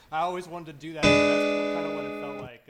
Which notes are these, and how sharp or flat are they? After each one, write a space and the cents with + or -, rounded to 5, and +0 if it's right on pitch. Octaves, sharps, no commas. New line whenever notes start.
G#3 +0 D4 +0 B4 +20